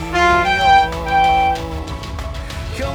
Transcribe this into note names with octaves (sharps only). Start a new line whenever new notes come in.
F4
G5
G5